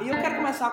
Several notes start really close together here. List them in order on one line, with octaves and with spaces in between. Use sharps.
D4 A#3 C#4 G#4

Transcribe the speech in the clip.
e eu quero começar